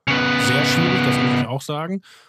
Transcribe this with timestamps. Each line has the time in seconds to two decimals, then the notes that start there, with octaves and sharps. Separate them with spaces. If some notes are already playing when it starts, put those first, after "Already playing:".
0.08 C#3 B3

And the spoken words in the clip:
sehr schwierig, das muss ich auch sagen.